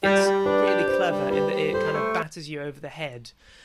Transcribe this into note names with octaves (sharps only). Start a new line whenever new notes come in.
G3 G4
G3
D4 B4
G4
D4 C5
G3
G3 B4
G3
A4 C5
A3